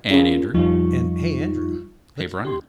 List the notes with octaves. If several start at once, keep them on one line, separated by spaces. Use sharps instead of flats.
C#4 F4 G#4 A#4
F2 F3 G3 D#4 F4 C#6
G4 C6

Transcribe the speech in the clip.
And Andrew. And hey, Andrew. Hey, Brian.